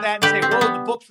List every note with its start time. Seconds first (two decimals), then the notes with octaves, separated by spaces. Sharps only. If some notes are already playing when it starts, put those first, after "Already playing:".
Already playing: G#3
0.22 D3 G4 B4
0.42 C4
0.51 G3
0.61 B3